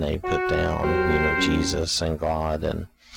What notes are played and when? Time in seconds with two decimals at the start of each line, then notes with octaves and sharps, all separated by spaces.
0.24 F#4
0.83 F#3 G4 A#4 C5
1.37 F#2